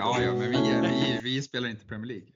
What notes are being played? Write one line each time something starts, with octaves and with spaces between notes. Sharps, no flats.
B2
A3 C#4 E4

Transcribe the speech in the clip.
Ja, ja men vi, vi, vi spelar inte Premier League.